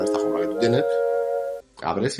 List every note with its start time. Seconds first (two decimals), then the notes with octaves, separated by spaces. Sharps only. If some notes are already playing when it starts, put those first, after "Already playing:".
Already playing: D#4 G#4 C5 E5
0.52 A#4 C#5 F5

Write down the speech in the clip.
de estas como la que tú tienes, abres